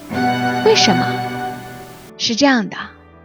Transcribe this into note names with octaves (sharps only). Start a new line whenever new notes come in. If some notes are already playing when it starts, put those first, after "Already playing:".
B2 G3 F#5